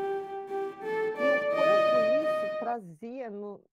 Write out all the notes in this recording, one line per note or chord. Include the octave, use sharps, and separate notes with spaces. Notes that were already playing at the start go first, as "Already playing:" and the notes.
Already playing: G4
G4
A4
D5
D#5
D#5